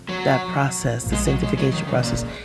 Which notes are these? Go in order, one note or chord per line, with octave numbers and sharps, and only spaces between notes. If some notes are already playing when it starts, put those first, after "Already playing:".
F#3
G#3
F#3
G#3
F#3
D#3
C#3
A#2